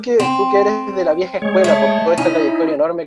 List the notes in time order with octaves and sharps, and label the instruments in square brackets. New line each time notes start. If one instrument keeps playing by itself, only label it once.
[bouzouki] C4
[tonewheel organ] G#3 C#5
[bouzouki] A3
[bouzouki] C#4 [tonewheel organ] D#4 E4